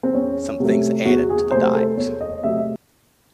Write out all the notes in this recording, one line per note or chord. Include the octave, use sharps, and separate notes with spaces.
C4
E2 C#4
C3 F#3 A3
E2 F#4
G#4
C3 F#3 A3 C5
A4
E2 C#5
D#5
C3 F#3 A3 E5